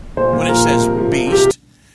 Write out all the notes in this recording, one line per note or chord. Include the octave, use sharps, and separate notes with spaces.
A#2 C5
A#2
F3 A#4
F3
C3
F3
C3
C3 G4